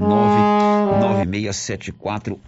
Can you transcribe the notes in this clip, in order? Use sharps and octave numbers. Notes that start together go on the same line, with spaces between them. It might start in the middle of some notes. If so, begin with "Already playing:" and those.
Already playing: G#3
G3